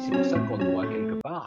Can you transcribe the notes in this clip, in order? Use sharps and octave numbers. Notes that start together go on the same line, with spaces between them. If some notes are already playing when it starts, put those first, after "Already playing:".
Already playing: C4
F#3 C#4
A2
F#3 C#4
A2 A3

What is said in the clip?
c'est pour ça qu'on doit quelque part